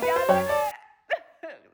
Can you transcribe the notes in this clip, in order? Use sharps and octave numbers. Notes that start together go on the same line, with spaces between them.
B4
C5
F#2 C#5
D5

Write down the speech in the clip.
so, ja, Leute,